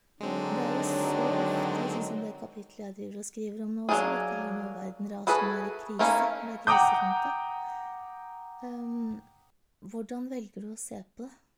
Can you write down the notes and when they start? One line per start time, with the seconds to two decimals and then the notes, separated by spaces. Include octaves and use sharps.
0.21 D3 D#3 F#3 G#3 C4 D4
3.89 F#3 A3 A#3 D4 G#4
5.27 E4 F#4 G#4 A4 B4
5.99 D#3 A3 A#3 C#4 E4
6.67 F#5 G5 A#5 D6 D#6 G6